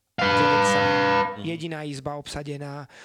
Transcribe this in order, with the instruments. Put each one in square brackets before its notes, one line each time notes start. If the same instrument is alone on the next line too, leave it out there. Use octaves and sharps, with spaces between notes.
[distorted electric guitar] B4 F5